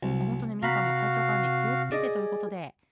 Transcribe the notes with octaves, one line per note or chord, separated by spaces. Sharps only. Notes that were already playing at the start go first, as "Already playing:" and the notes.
C2 F#3
C3 F#4 F5 A#5 B5
G#4 D5 D#5